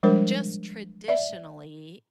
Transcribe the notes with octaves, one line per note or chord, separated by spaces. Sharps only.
F3 G3 G#3 D4 A#4 C5
D5 E5